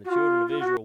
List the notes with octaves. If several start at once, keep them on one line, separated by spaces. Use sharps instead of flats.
F#4
F4
F4
F#4